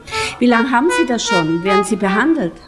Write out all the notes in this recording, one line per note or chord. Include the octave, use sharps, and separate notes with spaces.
A4
A#4
B4
A#4
G#4
G4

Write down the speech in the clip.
Wie lang haben Sie das schon? Werden Sie behandelt?